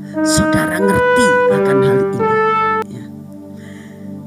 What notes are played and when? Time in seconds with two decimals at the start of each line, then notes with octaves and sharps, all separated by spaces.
0.15 D#4
0.81 B4
1.49 G3
2.20 A4